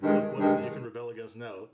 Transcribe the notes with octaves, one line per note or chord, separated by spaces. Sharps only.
G2 D#3 G#3
G2 D#3 G#3